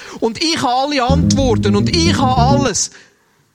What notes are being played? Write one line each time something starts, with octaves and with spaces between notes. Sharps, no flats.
E2
G#2
G1
G#2
G#2
A#2
E2
G2
A#2
D2
B2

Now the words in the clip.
und ich habe alle Antworten und ich habe alles